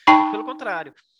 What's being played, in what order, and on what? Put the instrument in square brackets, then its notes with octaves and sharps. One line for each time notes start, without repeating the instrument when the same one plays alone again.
[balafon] D#4 G5 A5 B5 C#6